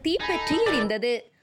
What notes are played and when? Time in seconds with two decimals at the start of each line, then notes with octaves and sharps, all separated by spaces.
0.20 D#4 G#5 A#5 B5
0.34 A4
0.52 E6
0.66 D2 A2 C3 E3 A#4 D5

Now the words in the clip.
தீப்பற்றி எரிந்தது.